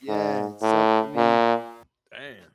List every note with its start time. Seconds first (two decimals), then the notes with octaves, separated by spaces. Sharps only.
0.08 G#2
0.62 A2
1.16 A#2